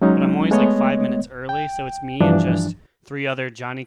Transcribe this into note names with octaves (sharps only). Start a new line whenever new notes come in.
F#3 G#3 C#4 D#4
G#3 A3 B3 C#5 D#5
G5
G2 E3 F3 D4